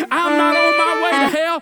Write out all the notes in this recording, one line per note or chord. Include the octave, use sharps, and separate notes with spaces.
D4
D5
A4
C#4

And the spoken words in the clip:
I'm not on my way to hell.